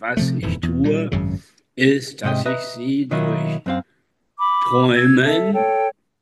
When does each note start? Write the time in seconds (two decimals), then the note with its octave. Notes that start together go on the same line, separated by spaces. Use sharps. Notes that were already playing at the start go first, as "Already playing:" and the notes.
0.17 C3 F3 A3
0.43 D#1 F2 G#2 E3
0.63 E2
0.84 A#2 G3
1.12 G#1 F#2 C#3
2.23 G#2 C3 D#5 G5
2.46 B4 D#5 E5 A#5
3.11 B2 D#3 F#3 A#3 D#4 E4
3.66 F#2 C4 F5
4.38 B5 D6
4.94 E6 G#6
5.25 A4 E5
5.53 A4 C#5 G5